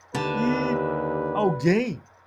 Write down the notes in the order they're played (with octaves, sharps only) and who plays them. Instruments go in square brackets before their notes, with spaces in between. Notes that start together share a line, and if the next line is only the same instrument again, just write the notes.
[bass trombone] D#2 [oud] D3 [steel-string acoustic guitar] G4 A5 [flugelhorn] B4